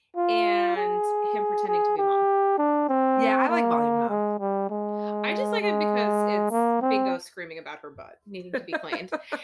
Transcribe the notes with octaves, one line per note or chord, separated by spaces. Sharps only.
F4
G#4
G#4
G4
D4
C4
A#3
G#3
G3
G#3
G#3
A#3
C4